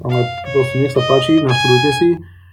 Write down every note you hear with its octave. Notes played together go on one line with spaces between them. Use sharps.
F5
C#5
D#5
G#5